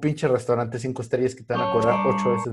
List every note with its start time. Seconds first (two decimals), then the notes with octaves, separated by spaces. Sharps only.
1.54 F#2 G4 C#5 A5 C#6 G6
1.88 G2 D5 A#5 C7 C#7